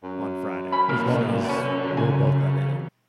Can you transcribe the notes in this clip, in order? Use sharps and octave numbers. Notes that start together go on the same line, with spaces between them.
F#2
C#4 B5
C3 A#3 A#4
B3 C#4 A4 D5
C#3 G#4 G#5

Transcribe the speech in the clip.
on Friday. as long So- as we're both not in it.